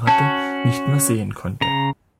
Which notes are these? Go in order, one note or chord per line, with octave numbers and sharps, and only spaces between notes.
C#4 F#4 A5
C#3 A#5